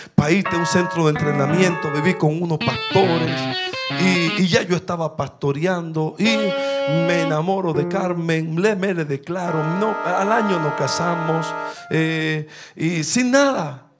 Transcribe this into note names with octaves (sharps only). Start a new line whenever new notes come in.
C#5 E5 A#5
G3 B3
D#3 G3 G#3 D4
G#4 A4 C#5 A5
A#3
A4
D4
B2
C3
F#4
C5
C#3
C#5
G#3
C#4 C#5
F3
D4 G#4 A#4 D#5 E5
F5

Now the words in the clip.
para irte a un centro de entrenamiento, vivir con unos pastores? Y, ya yo estaba pastoreando y me enamoro de Carmen, le, me le declaro, no, al año nos casamos eh, y sin nada,